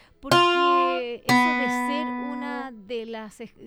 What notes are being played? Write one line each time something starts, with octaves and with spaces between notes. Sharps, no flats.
F4
B3